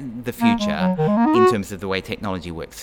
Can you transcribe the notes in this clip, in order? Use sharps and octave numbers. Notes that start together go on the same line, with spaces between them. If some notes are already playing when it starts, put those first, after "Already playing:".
A#3
G#3
F#3
D#3
G#3
A#3
D#4
F#4